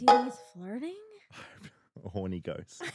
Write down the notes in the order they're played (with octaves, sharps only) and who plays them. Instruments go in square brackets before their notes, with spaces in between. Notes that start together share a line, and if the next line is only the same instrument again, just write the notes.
[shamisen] B4 D#5 G#5